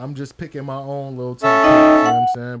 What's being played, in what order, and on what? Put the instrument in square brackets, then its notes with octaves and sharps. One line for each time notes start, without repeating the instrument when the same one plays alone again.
[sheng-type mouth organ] C#4 A4 E5
[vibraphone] D#4 D#5 G5
F#5